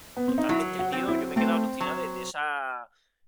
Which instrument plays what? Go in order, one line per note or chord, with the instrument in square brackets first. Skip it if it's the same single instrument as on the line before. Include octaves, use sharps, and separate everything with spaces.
[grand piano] B3
C4
D#4
[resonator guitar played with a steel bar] F#3 [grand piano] E4
[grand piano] F#4
[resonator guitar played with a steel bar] C4
[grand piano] E4
[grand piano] A3 [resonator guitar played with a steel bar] C4
[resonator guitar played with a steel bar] F#3